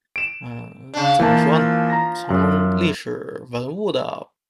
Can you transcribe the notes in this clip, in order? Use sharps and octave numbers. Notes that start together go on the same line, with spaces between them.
D7 E7
C#3 D4
E3 F3 A#3 A5
A#5 A#6
F#2